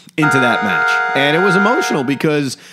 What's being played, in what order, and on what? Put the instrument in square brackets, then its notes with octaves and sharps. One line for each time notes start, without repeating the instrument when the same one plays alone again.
[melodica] G#4 A#4 F5 F#5